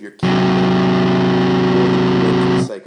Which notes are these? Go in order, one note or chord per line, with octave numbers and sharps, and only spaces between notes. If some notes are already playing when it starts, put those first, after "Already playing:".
C3 F#3